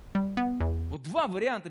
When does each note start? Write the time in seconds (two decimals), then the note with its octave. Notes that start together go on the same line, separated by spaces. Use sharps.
0.15 G3
0.37 B3
0.60 E2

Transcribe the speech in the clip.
Вот два варианта.